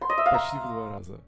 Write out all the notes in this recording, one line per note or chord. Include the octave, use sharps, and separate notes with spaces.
C6
D#5
E5
F5
A#5